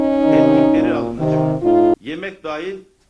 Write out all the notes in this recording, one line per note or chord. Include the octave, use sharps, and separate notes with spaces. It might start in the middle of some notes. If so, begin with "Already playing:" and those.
Already playing: C#4 D#4
C3 D#3
A#2
C3 D#3
A2 D#4 F4